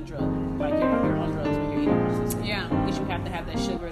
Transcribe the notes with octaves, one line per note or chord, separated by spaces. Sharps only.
F2 D#3 G#3
D4 D5
D#4 D#5
C4 C5
A#3 A#4
G#2 D#3 G3 D#4
D3 D4
D4
A#2 F3 G#3 C4
G2 D#3 G3 C4
C3 G3 A#3